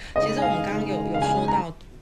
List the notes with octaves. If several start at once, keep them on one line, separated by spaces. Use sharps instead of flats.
C#3 G#3 D#4 D#5
G#5
F5
C#3 G#3 D#4
F5
C#3 G#3 D#4 G#5
A#5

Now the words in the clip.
其实我们刚刚有有说到。